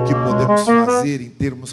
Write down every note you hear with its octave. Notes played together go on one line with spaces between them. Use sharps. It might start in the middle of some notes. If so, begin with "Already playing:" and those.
Already playing: C#2 B2
A#3
G#3
G#3
A#3
B3